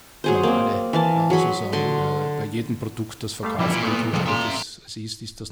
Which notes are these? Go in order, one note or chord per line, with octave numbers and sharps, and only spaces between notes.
F#3 G#4 C5
A#3 C4
E3 F5 A5
F#3 G#4 B5 C6
D3 C6
G3 A3 F5
B1 F2 E3 G3 E4
A#2
A3 B3
C2 F2 G#3 A4
A#2 A4 E5 C6